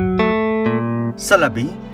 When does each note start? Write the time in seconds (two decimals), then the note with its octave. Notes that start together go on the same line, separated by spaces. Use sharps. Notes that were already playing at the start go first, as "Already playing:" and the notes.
Already playing: F#3
0.19 A3
0.66 A#2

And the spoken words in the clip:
ဆက်လက်ပြီး